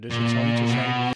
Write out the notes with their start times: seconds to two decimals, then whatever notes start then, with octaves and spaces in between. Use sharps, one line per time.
0.10 A#2
0.69 B2